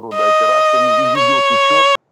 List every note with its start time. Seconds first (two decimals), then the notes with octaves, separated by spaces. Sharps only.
0.15 D#5
1.17 C#5